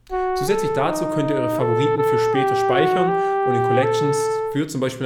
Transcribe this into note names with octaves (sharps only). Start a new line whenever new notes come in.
F#4
A4
D#4
A4
A4
G4
F#4
G4
A4